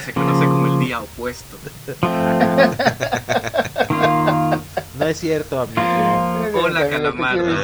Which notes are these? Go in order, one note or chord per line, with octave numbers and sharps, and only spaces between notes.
C#3 F3 A#3
F3 A3 C4
D#3 A#3 F4
F3 A#3 F4